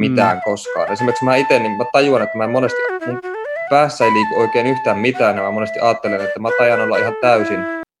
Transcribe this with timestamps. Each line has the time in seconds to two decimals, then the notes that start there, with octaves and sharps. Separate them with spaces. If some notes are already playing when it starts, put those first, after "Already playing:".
0.20 A5
0.31 F#5
0.42 E5
0.65 B4
0.76 D5
0.88 A5
0.98 A5
1.10 A5
1.99 F#5
2.15 D5
2.22 E5
2.44 D5
2.67 B4
2.89 F#4
3.01 E4
3.11 F#4
3.23 F#4
3.34 A4
3.45 D5
3.56 E5
3.67 F#5
4.01 B5
4.23 A5
5.14 F#5
5.36 E5
6.03 E5
6.19 D5
6.48 B4
6.70 B4
6.93 B4
7.08 A4
7.23 E4
7.31 F#4
7.37 E4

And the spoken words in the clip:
mitään mm. koskaan. Esimerkiksi mä itse, niin mä tajuan, että mä monesti, mun päässä ei liiku oikein yhtään mitään, ja mä monesti ajattelen, että mä tajan olla ihan täysin